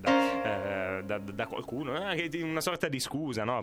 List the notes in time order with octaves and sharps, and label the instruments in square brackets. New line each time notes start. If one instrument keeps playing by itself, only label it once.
[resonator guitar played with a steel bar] C#4 A#4 C5 D5 F5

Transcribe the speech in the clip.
da, eh, da- da qualcuno, eh, una sorta di scusa, no?